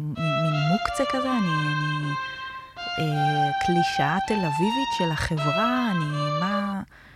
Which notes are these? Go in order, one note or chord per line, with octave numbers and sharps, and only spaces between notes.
E5
F5
D5
C5
C5
F5
G5
G5
A5
A#5
E5
C5
D5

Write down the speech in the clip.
מין מוקצה כזה? אני, אני אה, קלישאה תל אביבית של החברה? אני, מה...